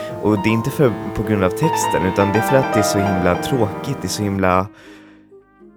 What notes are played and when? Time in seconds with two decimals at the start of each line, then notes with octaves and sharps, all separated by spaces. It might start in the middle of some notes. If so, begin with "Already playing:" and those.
Already playing: A2 D#5
0.09 F3
0.29 A2
0.37 A#5
0.48 F3 C6
0.67 A3
0.86 A2
1.05 A2
1.25 A3
1.44 A3
1.63 A2 A#5
1.73 A5
1.81 A2 A#5
2.01 A2
2.20 G3 A5
2.35 G3 G5
2.48 A5
2.58 D#3
2.63 G5
2.73 D#5
2.78 G3 F5
2.97 F2 F5
3.06 G5
3.15 A#3
3.35 D#3 G5
3.54 A#3
3.73 G3
3.92 D#3
4.11 G3